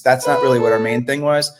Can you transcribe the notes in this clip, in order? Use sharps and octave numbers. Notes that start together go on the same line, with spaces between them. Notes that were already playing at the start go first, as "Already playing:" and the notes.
B4
A4